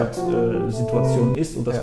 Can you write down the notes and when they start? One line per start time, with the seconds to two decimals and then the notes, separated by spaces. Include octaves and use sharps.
0.17 F3 F#4
0.26 F4
0.33 A2 F#4
0.54 A2 G4
0.73 A3
0.92 C3 B4
1.04 A#4
1.18 B4